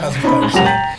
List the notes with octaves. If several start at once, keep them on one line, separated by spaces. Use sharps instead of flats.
C#4 D#4 C5 D#5 B5
F#2 G#3 G4 F#5 A#6 F7
G5 A#5 G6 A6 B6 F#7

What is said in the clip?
House of Cards, sí.